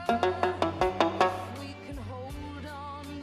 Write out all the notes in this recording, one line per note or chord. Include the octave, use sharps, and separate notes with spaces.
A#3
F#3
F#3
E3
F#3
E3
F#3